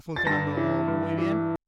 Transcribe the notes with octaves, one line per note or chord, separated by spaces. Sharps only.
A6
G2 A#6
E3
G2
E3